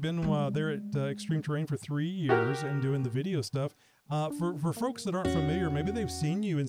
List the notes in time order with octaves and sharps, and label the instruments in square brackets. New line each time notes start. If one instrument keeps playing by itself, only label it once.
[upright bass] G3 G#3
[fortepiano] F#4 G4 A#4
[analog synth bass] D4
A#3
[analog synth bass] E2 [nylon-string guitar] C#4 [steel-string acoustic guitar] F#4